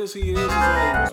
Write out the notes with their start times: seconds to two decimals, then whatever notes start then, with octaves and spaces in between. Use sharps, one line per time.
0.22 E2
0.35 A#1 F#3 B3 D#5 E5
0.48 C#2 C4 C#4 F4 G#4
0.61 D4 B4 C5 F6
0.76 C3 A#5
0.94 C2 G2 C#3 F#5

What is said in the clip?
as he is, it's like, Reese,